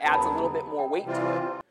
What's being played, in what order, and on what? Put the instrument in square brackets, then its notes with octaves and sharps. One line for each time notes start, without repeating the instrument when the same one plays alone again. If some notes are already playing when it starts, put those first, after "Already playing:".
[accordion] D#2 C#3 F#3 B3 [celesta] A5
[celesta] B5
A#5
G5
[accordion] C3 E3 G3 C4 F4
[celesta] C6
C6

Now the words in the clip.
adds a little bit more weight to it